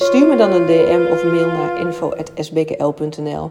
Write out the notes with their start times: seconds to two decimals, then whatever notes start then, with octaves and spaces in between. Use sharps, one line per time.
0.01 F4 C#5
0.79 B4